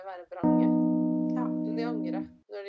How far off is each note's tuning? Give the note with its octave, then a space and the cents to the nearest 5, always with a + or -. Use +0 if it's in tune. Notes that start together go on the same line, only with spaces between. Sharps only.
F3 +0 B3 +0 D#4 -20